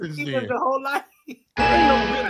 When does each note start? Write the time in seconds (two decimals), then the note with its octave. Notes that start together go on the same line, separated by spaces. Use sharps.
1.58 B1 A#3 G#4 B4 D5 G#5 E7